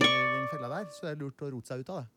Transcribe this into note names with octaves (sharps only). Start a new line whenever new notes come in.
D5 C#6